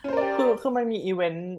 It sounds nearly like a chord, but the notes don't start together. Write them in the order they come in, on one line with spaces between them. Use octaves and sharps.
C#4 C5 A#4 D5 G4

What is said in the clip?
คือคือมันมีอีเวนต์